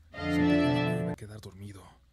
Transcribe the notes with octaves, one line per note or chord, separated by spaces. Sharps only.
F2 D3 F3 D#5 F5
D5 E5